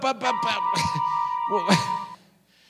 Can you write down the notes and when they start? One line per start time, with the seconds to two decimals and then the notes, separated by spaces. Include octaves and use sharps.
0.25 A#5 B5 D6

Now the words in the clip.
but, but, but.